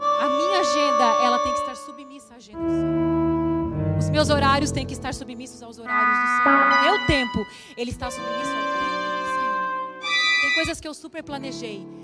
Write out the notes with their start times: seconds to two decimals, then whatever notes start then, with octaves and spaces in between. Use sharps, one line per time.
0.01 D4 C#5 D5
2.57 D#2 E4
3.69 G1 D#3
4.19 F1
5.87 B3
6.46 C#4
6.70 B5
8.03 C5 D5
10.03 D6 D#6 B6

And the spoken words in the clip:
a minha agenda, ela tem que estar submissa à agenda do Senhor. Os meus horários têm que estar submissos aos horários do Senhor. O meu tempo, ele está submisso ao tempo do Senhor. Tem coisas que eu super planejei